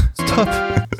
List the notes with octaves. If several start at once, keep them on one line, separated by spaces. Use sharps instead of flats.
E2 C#4 C6
G3 F4 F5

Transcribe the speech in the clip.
Stop.